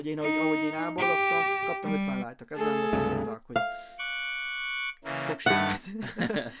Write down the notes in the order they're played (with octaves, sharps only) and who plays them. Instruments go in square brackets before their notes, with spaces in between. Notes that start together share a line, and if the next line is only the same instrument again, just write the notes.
[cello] D#4
G4
G3
[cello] A3 [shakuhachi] G#4 [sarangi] A4
[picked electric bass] C#2 G2 C3
[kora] F5
[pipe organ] C#6 D6 F#6
C#3 E3 A#3
[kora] G2 F#5 [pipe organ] D#3 A3 A6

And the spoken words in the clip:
hogy én, ahogy, ahogy én ából kaptam 50 lájt a kezembe, és azt mondták, hogy sok sikert.